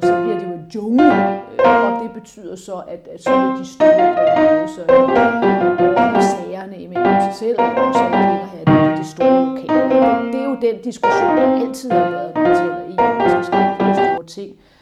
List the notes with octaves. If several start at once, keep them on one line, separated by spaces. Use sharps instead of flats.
F3 F4
F4
G3 G4
C5
A#3 A#4
C4 C5
D#4 D#5
F4 F5
D#5
F5
D#4 D#5
C4 C5
G4
A#3 A#4
G3 G4
F3 F4
F3 F4
A#3 A#4
G3 G4
F4
G3 G4
A#3 A#4
C4 C5
A#3 A#4
G3 G4
D#3 D#4
C4
D#4
C4
C4
A#3
A#4
G4
F4
D#4
C4
F3 F4
D#4
F3 F4
A#3 A#4
G4
F3 F4
G3 G4
G3 G4
G4